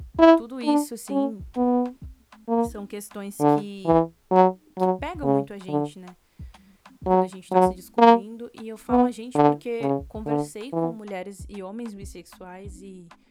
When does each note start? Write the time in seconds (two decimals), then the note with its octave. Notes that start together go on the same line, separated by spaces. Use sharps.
0.19 E4
0.65 D4
1.11 C#4
1.57 B3
2.49 A#3
3.40 D3
3.86 E3
4.31 F#3
4.77 F#3
5.24 C#3
5.68 D3
7.06 F#3
7.51 F#3
7.98 A#3
8.89 B3
9.35 D3
9.81 C#3
10.26 D3
10.73 E3